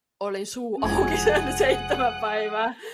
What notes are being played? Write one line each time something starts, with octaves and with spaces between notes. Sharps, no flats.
F1 F3 G#3 F#5 G#5 D#6 F#6 G#6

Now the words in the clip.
olin suu auki sen seitsemän päivää.